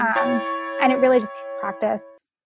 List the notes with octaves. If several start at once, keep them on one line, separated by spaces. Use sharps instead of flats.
E4 C#5 G5 A6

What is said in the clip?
Um, and it really just takes practice,